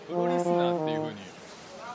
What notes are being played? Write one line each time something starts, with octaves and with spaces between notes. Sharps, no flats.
F3
F3
D#3